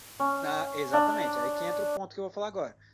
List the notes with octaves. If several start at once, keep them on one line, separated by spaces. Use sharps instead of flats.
C#4
D4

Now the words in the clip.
Ah, exatamente, aí que entra o ponto que eu vou falar agora.